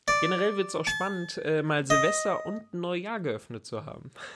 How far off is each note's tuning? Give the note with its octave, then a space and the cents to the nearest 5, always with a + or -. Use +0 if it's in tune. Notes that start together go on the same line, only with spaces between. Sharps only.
D5 +0
A5 -35
D#5 +5